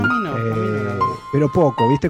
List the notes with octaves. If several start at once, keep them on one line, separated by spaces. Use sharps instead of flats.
F6
D#6
C6
A#5